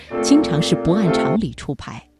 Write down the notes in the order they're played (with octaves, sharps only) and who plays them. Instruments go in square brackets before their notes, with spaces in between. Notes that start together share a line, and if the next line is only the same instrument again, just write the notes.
[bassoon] A#2 [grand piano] A3 C4 F4 A4
[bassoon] C3 [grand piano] A3 C4 F4 A4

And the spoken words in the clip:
经常是不按常理出牌。